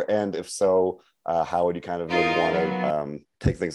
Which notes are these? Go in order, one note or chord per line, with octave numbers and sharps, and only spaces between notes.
D#4 F4 A#4
F#3 B3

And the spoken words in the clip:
And if so, uh, how would you kind of maybe want to um, take things